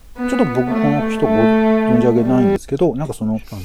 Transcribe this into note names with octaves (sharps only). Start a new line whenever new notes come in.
B3
A3
A3
G3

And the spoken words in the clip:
ちょっと僕この人ご存じ上げないんですけど、なんかその、